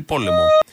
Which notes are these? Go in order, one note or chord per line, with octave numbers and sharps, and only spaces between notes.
D#5